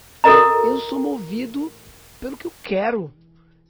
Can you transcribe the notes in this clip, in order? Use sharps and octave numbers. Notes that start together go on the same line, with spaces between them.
F#4 A4 A#4 D#5 A#5